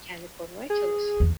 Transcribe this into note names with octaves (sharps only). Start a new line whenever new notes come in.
G#4
E2